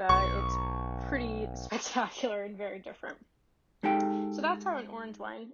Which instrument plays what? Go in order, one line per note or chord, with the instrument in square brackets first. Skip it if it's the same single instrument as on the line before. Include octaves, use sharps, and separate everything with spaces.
[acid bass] B1 [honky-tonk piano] C#6
[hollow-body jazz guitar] G#3 D#4 G4 A4 G5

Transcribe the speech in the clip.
uh, it's pretty spectacular and very different. So that's how an orange wine